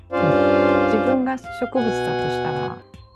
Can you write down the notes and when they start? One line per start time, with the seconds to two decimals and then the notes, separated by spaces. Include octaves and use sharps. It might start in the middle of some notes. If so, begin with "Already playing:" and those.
0.12 G2 C#4 F4 C5 D5 F5
1.45 F5
1.76 B2 F#5 G#5